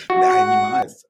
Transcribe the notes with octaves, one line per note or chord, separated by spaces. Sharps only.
F#4
F#5